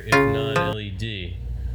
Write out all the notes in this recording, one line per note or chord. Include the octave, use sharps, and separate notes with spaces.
C#3 F4
F3